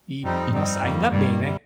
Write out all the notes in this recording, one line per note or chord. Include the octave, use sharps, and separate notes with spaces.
F2 G3 C4 D#4
G2 G3 C4 D#4
F2 D#3 G3 A#3
G2 D#3 G3 A#3
C3 G3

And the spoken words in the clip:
E, nossa, ainda bem, né?